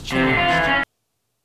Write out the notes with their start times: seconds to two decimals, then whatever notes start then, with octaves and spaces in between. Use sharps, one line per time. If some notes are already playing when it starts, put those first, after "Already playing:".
0.12 C3
0.24 D3
0.37 F4
0.50 E3
0.67 C#4